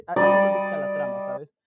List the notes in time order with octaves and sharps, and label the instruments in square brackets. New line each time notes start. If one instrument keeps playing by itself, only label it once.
[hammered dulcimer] G3 D5 D#5 A#5